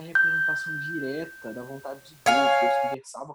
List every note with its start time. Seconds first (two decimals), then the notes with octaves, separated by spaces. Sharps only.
0.15 G6
2.26 C#5 F5 G#5